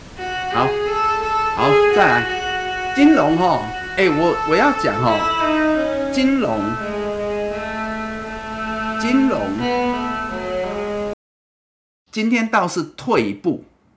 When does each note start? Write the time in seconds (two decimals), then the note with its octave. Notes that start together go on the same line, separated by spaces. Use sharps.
0.18 F#4
0.52 G#4
0.87 A4
1.22 A4
1.58 G#4
1.92 F#4
2.27 F#4
3.31 F#4
3.66 F#4
4.01 A4
5.06 E4
5.40 D#4
5.76 C#4
6.46 A3
6.80 G#3
7.15 G#3
7.50 A3
8.20 A3
9.60 B3
9.95 A3
10.30 F#3
10.64 G#3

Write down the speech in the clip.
好，好，再来金融哈，哎，我我要讲哈，金融，金融，今天倒是退一步，